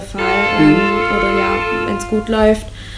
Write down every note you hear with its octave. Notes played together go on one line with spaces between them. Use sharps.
F4 A4